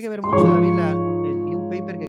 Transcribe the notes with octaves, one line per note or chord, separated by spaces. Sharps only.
C6
G#2 F3 C#5 C#6